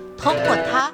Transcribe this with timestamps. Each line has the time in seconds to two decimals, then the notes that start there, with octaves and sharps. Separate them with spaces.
0.22 C3
0.30 D3
0.37 F3
0.45 E3